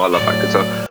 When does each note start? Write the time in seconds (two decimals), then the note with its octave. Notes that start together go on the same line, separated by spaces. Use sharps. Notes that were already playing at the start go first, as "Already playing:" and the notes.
0.12 A2 F#3 D5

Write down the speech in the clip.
I love that guitar.